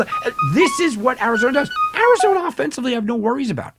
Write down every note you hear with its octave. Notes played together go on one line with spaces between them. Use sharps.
D#6
D#6
B5
C#6
F#6
F#6
F#6
D#6
C#6
F#5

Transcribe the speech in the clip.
Uh, this is what Arizona does. Arizona offensively, I have no worries about.